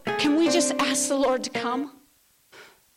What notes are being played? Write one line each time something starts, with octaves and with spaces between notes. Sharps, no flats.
A3 G#4
C4 D4
A#3